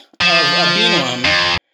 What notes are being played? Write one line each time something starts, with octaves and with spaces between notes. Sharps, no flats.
F3
F2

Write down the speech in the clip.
of Abinoam